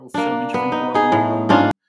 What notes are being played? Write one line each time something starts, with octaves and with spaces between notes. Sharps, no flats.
A#3 D4
B3
D#4
D#4 G#4
A2
G#2 C#4 D4 F4